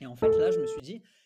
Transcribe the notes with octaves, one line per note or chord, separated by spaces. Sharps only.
A4